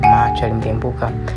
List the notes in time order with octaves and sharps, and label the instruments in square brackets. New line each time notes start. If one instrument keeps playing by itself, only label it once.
[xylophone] F#5 G#5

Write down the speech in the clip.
Macho yalimgembuka